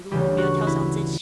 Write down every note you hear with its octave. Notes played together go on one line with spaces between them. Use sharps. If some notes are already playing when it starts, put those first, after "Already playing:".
D2 C#3 E3 G3 G4
F#4
E4